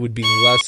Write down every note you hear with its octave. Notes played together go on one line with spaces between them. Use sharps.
C#6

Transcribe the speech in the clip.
would be less